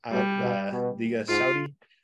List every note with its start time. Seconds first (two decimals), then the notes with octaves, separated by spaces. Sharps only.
0.12 B2 G3
0.41 B2
0.71 B2
1.29 G#2 F4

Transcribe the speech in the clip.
a la Liga Saudi